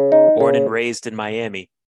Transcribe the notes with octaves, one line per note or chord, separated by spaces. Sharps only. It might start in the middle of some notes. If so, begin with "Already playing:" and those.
Already playing: C#3
D#4
C#3